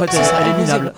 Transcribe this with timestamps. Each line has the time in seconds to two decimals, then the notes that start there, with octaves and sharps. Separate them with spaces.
0.07 F#4
0.16 E3
0.25 E4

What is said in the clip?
En fait, elle- ça, elle est minable.